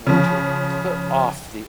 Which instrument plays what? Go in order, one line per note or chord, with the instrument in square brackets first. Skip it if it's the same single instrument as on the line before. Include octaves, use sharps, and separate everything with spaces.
[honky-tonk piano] C#3 F3